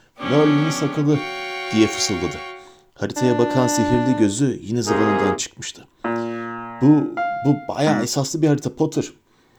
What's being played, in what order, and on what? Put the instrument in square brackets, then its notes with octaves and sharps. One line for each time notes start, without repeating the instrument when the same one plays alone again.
[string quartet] F3 B3 C#4 D4 G4
F#4 C#5 F5 G5 C#6
[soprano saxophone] D4
[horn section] C3 A#3 G#4 [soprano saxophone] D#4
[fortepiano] A#2
F5
G#2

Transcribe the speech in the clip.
Merlin'in sakalı diye fısıldadı. Haritaya bakan sihirli gözü yine zıvanından çıkmıştı. Bu, bu bayağı esaslı bir harita Potter.